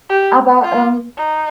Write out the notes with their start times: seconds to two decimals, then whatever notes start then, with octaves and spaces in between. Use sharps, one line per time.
0.09 G4
0.64 F4
1.17 D#4